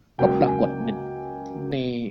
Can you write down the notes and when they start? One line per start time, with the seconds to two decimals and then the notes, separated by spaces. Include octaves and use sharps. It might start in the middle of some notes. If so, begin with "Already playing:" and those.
0.18 C#2 C#3 F#3 A#3 G5
0.47 G#5